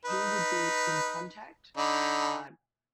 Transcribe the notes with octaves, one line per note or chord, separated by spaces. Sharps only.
D#4 B4
D3 D#4 B5